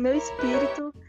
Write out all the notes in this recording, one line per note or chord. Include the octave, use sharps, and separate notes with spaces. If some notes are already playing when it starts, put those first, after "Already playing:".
E4 A#4 C#5
E4 G4 A#4 B4 E5 G5
C#5